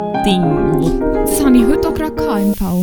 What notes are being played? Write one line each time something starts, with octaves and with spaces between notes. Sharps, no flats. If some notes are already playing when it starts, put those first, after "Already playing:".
Already playing: F3 G#3 G#5
C#3 G5
G5
C#3 F5
F4
G4
C4 F4
G4
D#4 A#4
G#4
G3
F4
G3 G4
A#4
A#3
D#4 A#4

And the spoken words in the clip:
Ding, wo Das hatte ich heute auch gerade gehabt im Fall.